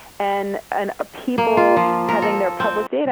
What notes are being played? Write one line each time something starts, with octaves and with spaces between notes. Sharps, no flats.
A#3
F4
F3
A#4
A4
C4